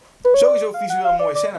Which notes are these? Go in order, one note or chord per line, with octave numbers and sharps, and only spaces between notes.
B4
C#5
D5
F5
F#5
F5
D5
D5